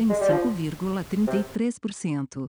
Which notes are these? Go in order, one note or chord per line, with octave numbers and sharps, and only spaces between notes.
G#3
G3
F3
C3